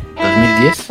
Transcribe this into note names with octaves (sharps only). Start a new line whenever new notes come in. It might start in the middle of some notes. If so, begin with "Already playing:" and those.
E4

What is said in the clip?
2010.